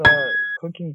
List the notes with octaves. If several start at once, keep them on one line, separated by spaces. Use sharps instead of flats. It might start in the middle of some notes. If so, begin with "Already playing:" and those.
G#6